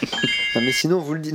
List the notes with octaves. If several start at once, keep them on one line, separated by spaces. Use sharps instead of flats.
G#6 C7 C#7 F7 G7